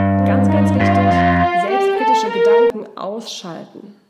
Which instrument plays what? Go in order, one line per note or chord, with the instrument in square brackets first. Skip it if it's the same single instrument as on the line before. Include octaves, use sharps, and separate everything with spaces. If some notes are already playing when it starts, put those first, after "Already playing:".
Already playing: [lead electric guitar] G2
[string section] C4
D#4
[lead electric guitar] G2 [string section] F4
[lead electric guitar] F2
[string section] F4
G4
A4
A#4